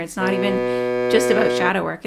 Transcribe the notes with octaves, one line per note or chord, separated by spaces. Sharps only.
B2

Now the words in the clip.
It's not even just about shadow work.